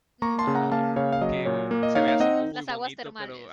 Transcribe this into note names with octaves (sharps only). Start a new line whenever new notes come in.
A#3 A#5 C#6
A5 C6
C#3
F#5 A#5
A#3 F5 A5
C#3 C#5 F5
F5
F#3 D#5
A#2 C#5
A#3
D#5
D#4 C#5 F5
C#5 F5
C4 D#5 F#5